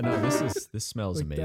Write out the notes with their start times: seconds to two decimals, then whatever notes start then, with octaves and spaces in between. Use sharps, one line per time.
0.03 A#2 G3 E4
0.13 D#4
0.23 D4
0.34 D#4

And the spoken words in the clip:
No. This is this smells like amazing.